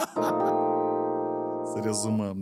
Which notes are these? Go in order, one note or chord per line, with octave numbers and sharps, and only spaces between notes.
A#2 F3 A3 D#4
G4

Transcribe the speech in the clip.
Să rezumăm.